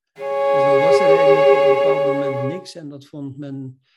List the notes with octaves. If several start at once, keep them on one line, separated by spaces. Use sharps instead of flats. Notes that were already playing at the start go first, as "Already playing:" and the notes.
G#4 C#5